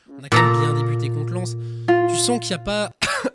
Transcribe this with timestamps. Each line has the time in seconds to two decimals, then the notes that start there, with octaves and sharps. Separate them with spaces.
0.32 A#2 A4 A#5
1.88 F4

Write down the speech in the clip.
On a quand même bien débuté contre Lens. Tu sens qu'il n'y a pas.